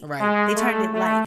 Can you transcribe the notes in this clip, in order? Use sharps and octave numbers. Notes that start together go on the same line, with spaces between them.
G#3
A3
A3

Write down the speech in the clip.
Right. They turned it light.